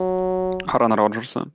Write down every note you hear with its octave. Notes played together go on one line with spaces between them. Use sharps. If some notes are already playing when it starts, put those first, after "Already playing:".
Already playing: F#3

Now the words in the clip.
А Рана Роджерса?